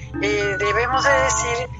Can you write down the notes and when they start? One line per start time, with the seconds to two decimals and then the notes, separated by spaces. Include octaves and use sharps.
0.14 D4 E4
0.41 F#6
0.63 C#6
0.92 D#4 C#6 F#7
1.04 E5 A5 C6 C#6 F6 F#6
1.39 F5 C7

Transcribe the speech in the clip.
debemos de decir